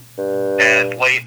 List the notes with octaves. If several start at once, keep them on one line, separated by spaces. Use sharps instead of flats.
G2